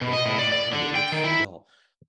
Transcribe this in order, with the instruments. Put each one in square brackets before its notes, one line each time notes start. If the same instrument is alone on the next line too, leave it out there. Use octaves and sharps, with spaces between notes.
[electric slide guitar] B2
D#5
A2
D5
D5
D3
G5
D#3
E4